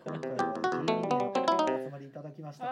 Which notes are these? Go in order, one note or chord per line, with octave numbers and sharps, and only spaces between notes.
E2
C3
E2 G4
E2
F#4
E2
B2 A3
G3
B3
G3
F#3 C4
F#3 E4
D#4
C3